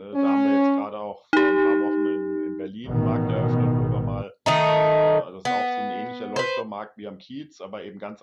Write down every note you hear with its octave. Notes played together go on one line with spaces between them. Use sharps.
C#4
D#4 G4
A1 B2 D#3
D#3 A3 D#4
B3
B4 C5